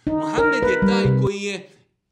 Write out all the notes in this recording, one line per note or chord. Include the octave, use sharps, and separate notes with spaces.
D#4
A#4
B4
G3
C3